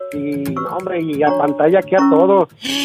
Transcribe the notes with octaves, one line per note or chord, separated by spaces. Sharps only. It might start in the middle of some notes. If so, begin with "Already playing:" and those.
Already playing: F#4 A#4 C#5
F#4 B4 C#6 E6
D4 F#4 C#5 A#5 C#6
C#4 E4 A#4 A#5 C#6